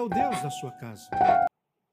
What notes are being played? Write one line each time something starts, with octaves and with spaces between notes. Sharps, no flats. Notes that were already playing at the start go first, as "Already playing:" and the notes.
G5
F#5
G5
F#5
F5